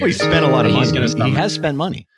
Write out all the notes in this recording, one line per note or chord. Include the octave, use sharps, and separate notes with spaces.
D#3 D#4 G#4 A#4 D5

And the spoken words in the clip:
well, he spent a lot of money. He, he, has spent money.